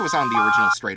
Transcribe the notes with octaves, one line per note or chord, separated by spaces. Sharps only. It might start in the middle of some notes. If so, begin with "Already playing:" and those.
Already playing: C6 D#6 G6
G#5 D6 F6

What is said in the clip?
was on the original Straight